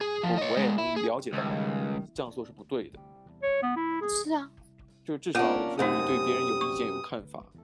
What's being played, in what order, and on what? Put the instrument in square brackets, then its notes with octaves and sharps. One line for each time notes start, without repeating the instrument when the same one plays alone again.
[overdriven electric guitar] G#4
F3
C#5 D#5
G#3 B3
E4
G#4
[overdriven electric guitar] C#2 [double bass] D#3 G3
[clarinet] C#5
B3
E4
G#4
[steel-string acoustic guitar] A#3 D4 [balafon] B3 F4 F#5 [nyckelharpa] C#4
[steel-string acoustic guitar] F#2 C3 [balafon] A3 D#4 [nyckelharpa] D#6
[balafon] C#6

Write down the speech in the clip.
我我也能了解到这样做是不对的。是啊，就至少说你对别人有意见有看法。